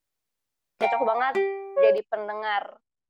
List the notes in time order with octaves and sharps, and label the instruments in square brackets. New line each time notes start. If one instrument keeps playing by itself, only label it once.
[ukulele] F5 G5 A#5
G4
[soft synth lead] C#5